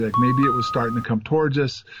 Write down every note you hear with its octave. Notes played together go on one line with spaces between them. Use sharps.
C#6
D#6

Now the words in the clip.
Like maybe it was starting to come towards us.